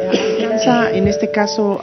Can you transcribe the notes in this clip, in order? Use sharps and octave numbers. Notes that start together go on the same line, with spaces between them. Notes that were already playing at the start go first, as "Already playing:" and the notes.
Already playing: A4 C#5
A4
E5
A4
D5
A5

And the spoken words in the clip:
alcanza en este caso